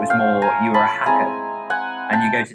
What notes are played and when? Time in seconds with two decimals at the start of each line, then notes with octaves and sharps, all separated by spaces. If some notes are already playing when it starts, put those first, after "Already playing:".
Already playing: A3 C#4 F4
0.10 F5 G5
0.42 G#5 A#5
0.74 A5 B5
1.06 G#3 C4 E4 G#5 A#5
1.70 F#5 G#5
2.13 G5 A5